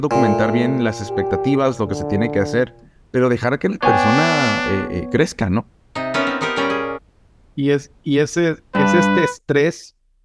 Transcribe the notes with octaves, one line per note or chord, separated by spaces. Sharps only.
A#2 A3
G4
D3
B3 D4 C#5 G5 G#5 D6
C3 D#4
B3 C#4 D#4 F4 A#4 E5
C4
B3 D#4 G4 A#4
A#2 G3 A#3 C#4 D5 A#5
G#4
G2 D4 B4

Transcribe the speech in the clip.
documentar bien las expectativas, lo que se tiene que hacer, pero dejar que la persona eh, eh, crezca, ¿no? Y es, y ese, es este estrés